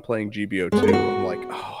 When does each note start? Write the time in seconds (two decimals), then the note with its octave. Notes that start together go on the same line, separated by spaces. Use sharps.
0.72 G#3
0.77 B3
0.83 A4
0.88 A#4
0.93 F#4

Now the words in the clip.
playing GBO2, I'm like, oh,